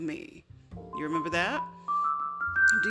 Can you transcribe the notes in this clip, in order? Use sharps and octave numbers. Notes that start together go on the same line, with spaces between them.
C6
C6
B5
D6
E6
E6
F6
G6
F#6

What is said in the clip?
me? You remember that? Do